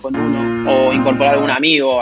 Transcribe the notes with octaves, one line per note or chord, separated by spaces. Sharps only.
A#2 A#3 F4
F4
D#4
A#2 G#3 C4 F4
D#5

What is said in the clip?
con uno, o incorporar algún amigo